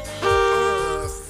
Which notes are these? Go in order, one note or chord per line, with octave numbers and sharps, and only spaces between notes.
G4 A#4